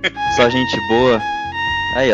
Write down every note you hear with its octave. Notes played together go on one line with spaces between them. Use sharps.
G#5
A#5
G#5
A#5